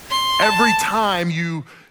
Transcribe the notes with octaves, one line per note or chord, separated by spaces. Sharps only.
C6
A5